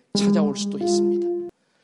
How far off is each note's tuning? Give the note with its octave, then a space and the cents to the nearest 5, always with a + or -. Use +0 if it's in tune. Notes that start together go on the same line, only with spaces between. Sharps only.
G#3 -45
F4 -5